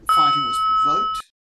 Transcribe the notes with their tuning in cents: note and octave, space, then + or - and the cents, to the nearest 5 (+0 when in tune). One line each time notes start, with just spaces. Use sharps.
E6 -35